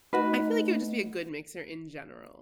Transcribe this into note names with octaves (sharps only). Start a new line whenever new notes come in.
A3 D#4 F#4 B4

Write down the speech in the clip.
I feel like it would just be a good mixer in general.